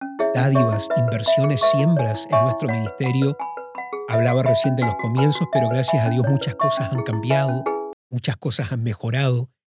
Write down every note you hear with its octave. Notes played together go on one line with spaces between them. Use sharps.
C#4
E4 G#4 C#5 E5
C#4
G#4 C#5 E5 C#6
E4
B4 E5 B5
B4
E5 B5
G#4
B4 E5 C#6
E4
C#5 G#5
E4
C#5 E5 G#5 C#6
E4
C#5 F#5 B5
B4
F#5 B5
B4
G#5 B5
B4
F#5 B5
G#4
E5 B5
F#4
E5 B5
C#4
F#4 B4 G#5
F#4
B4 G#5 B5
F#4
E5 G#5
B4
E5 G#5 B5
C#4
E4 C#5
B4
E5 C#6
C#4
E4 G#4
E4
B4 E5 G#5 B5
C#4
E4 G#4 B4 G#5